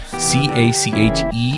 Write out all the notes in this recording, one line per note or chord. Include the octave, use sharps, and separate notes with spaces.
E3 B3 G4
C#3 E3 A#3 C#4 E4